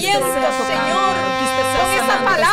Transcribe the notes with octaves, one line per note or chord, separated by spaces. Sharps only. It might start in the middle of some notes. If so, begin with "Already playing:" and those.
C4
C4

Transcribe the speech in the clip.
Que usted sea tocando, Señor. Padre, que usted sea Con esa sanando, palabra,